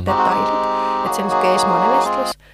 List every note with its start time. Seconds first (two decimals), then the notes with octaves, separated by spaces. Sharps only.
0.07 G#3 C4 D#4 F#4 G4
0.18 F#4
0.30 G4
1.05 F#3 A#3 D#4 F#4 G#4
1.30 G#4
2.04 G#3 C4 F4